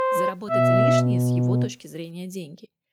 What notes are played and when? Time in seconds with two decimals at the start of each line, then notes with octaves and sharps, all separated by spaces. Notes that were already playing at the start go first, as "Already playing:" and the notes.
Already playing: C5
0.49 B2 E5